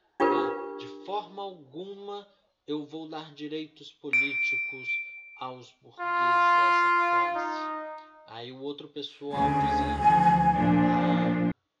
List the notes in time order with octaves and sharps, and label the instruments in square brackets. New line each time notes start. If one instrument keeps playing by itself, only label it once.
[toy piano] D4 F4 G4 A#4 B4
[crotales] D7
[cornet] F4
D#4
[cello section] D2 C#3 [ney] G#5
[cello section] D2 E3 F3
A#2 F3 D4